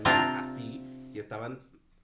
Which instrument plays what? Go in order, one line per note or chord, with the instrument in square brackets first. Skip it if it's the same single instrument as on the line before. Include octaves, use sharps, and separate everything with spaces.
[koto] C3 C4 D4 F4 G5 A#5